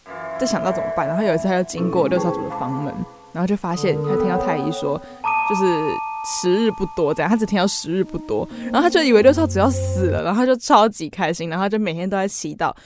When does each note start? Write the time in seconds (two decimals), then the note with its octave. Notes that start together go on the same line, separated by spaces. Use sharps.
0.06 F#2 E3 F4
0.34 E4 C6
0.65 D3 E3
1.77 B2 C4 C#4 E4 A4
1.96 G#3
2.16 G#4 B4 C5 G5 A5 C#6
2.50 F5 A5 B5 D6
3.74 D3 D#6
3.92 A#4
4.04 B3 A4 D#6
4.20 C4 G5
4.32 B3 C#5
5.24 A5 A#5 D6 D#6 D#7
8.02 D#4
8.51 A#3 C4
9.22 F#2
9.63 C4